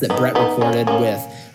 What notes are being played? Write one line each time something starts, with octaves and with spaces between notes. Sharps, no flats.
B3 D#4
B3 D#4
A#3 C#4
A#3 C#4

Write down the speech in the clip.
that Brett recorded with